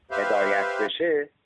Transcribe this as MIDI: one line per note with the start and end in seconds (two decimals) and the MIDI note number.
0.11 0.86 67
0.11 0.86 71
0.11 0.86 72
0.11 0.86 76
0.11 0.86 77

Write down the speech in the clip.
هدایت بشه